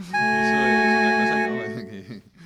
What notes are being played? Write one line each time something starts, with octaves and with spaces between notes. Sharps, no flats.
A3 F#4 G#5